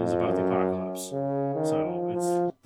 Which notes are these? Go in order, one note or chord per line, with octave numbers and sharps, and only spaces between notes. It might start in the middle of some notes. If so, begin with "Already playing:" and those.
Already playing: F2
F#2
C#3
D#3
F3
F3